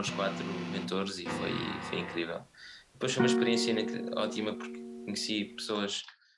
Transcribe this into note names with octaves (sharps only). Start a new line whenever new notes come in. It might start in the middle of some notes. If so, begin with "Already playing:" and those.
F3 B3
D#2 G#2 F3 B3
A#3 F#4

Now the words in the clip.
os quatro mentores e foi, foi incrível. Depois foi uma experiência ótima porque conheci pessoas